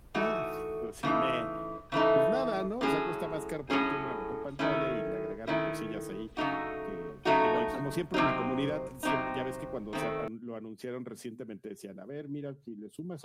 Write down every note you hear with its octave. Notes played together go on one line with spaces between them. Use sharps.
E3 A3 D#4 F#4
C#3 E3 A3 D#4
C#3 E3 A3 D#4
A2 F#3 C#4 G#4
A2 F#3 C#4 G#4
D#3 A3 C#4 E4
D#3 A3 C#4 E4
C#3 F#3 A3 D#4 F#4
C#3 F#3 A3 D#4 F#4
C3 F#3 C4 D#4
C3 F#3 C4 D#4
D#3 A3 C4